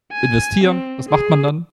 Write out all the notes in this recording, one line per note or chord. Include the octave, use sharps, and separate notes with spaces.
G#5
C4
G#4